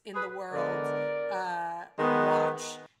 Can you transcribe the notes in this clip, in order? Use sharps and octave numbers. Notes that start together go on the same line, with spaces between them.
G#4 B4
D3 G#3 B3 A#4 D5
D#3 G#3 B3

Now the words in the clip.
in the world uh, watch